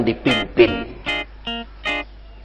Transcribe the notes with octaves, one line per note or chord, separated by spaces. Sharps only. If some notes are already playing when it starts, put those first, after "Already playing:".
D4 F4 G#4 D#5
A#3
D4 F4 G#4 D#5
A#3
D4 F4 G#4 D#5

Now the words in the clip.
dipimpin.